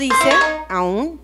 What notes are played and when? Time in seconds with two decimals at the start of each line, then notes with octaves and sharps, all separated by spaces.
0.10 C5
0.21 E4
0.31 C#5
0.41 D#4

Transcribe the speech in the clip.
dice, aún,